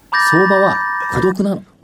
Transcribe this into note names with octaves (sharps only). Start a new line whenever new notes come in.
A#5 B5 D6 G6 A6 A#6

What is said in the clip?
相場は孤独なの。